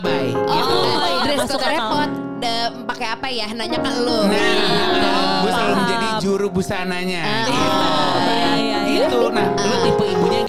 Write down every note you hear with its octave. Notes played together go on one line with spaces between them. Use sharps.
C3 F3 G#3 C#4 G#4 C5
G#4 C5
F#4 A#4
C#2 C3 F3 C#4
F4
D#4
D#2 D#3 A#3 C#4
D#4
G#4
D#4 F#4
F4
F#4
C#4 F4
C2 C3 F#3 C4
C3 F#3 C#4
D#4
C#4
D#4
C#4 F4
C#4 F4
C#4 F4
D#4 F#4
C2 C3 F3 C4 F4 G#4
A#4
G#4 C5
F#4
G#4
A#4
G#4 C5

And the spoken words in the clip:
bye gitu. Oh, iya, dress code repot. Pakai apa ya? Nanya ke lu. Nah, gitu. gue selalu Paham. menjadi juru busananya gitu. Oh, iya, iya, iya. Gitu. Nah, lu tipe ibunya yang